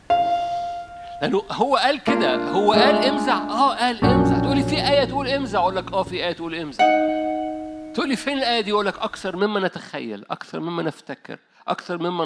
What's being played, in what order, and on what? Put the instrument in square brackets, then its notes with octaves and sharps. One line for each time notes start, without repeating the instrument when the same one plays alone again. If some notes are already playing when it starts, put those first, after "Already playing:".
[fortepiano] F5
[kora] A#3 D4 F4
G#3 A3 D4 F4
[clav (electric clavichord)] A#1 F#2 C#4 D4 F#5 G5
[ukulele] D#4 F#5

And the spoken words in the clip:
لأنه هو قال كده. هو قال امزع آه قال امزع تقول لي في آية تقول امزع أقول لك آه في آية تقول امزع تقول لي فين الآية دي؟ أقول لك أكثر مما نتخيل أكثر مما نفتكر أكثر مما